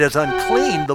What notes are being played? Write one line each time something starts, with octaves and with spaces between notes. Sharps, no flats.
F#4 F#5 G5